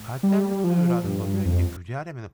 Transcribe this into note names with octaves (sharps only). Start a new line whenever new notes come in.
G3
G3
F3
G2
F2